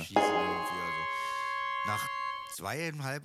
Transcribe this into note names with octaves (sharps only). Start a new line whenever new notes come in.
G#4 C#5 C6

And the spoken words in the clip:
abschießen irgendwie, also nach zweieinhalb